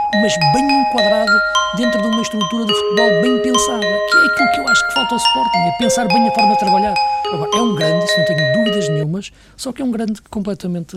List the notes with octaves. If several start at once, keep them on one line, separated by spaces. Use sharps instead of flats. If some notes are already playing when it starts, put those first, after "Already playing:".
Already playing: G#5
D#5
G#5
G#5
D#5
F6
C6
D#5
C6
C6
G#4
D#5
G#4
C6
D#5
F6
F5
F6
A#5
A#5
F5
C5
G#5
G#5
G#5
G#5
G#4
C6
D#5
D#5
D#5
G#4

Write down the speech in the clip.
mas bem enquadrado dentro de uma estrutura de futebol bem pensada, que é aquilo que eu acho que falta ao Sporting, é pensar bem a forma de trabalhar. Agora, é um grande, isso não tenho dúvidas nenhumas, só que é um grande completamente